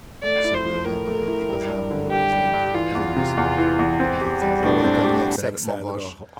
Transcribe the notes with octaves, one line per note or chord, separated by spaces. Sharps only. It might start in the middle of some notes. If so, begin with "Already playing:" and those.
A3 D5
E4
C5
F3
A2 A#4
A3
E4
G3
G2
D3
G2 G4
G3
G2
E3 F4
E2
C3
E2
E3
E2
C4
G4
G3
A2 D4
C4
G4